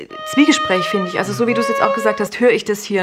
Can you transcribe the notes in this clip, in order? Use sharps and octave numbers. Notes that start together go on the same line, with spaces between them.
D#5
C#5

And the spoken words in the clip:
Zwiegespräch, finde ich. Also so wie du es jetzt auch gesagt hast, höre ich das hier.